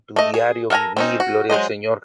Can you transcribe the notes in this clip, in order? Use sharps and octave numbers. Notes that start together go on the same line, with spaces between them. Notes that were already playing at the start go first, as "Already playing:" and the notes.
A3 D#5
G#4
A4 A#4 F#5 G#5 A#5
C4 C#4 D#4
F#4
F#3 G#3 C5 D#5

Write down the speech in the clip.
tu diario vivir. Gloria al Señor